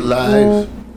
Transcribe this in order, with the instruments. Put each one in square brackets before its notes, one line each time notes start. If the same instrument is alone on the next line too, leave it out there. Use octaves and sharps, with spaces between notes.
[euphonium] G#3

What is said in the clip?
life.